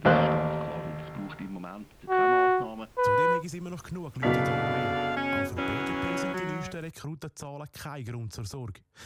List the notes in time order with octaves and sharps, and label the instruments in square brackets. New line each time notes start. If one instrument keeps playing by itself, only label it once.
[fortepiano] A1 D#2 A#3 C5 F#6
[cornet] F#4
B4
[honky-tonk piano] F#1 B2 B6 [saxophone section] D3 D5 F5
[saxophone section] C#4
E3 F#3 C#4
F#3